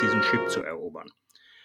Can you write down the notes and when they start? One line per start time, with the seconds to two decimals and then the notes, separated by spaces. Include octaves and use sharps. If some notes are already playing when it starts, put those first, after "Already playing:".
Already playing: C2 C3 F#3 F#4 A#4
0.34 F#2 C#3 F3